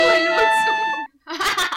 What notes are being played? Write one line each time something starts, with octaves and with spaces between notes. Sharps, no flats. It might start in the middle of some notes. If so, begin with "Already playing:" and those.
Already playing: E5
A5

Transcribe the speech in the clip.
como el oso.